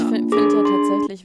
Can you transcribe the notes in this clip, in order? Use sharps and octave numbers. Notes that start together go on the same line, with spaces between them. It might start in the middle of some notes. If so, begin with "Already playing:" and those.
Already playing: A#3 D4 F4
D4 G#4 D6
C6